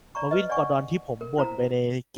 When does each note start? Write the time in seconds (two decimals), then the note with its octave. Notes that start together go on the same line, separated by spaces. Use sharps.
0.15 D5 A#5 C#6
0.31 B4 D#5
0.50 D5 F#5 G#5 C#6
1.21 A#4
1.38 E4 C5 F5 A#5